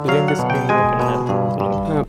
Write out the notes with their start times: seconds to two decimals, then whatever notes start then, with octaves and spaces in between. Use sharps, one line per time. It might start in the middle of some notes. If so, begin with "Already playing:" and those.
Already playing: D3
0.08 F#3 F5
0.28 F#5
0.39 B2
0.50 G5
0.69 G#3 G#5
0.99 B2
1.29 G2
1.60 G2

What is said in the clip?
behind the screen work என்னென்ன இருக்குன்னு சொல்லுங்கள்